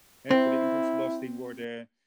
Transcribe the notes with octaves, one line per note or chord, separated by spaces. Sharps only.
C4 E4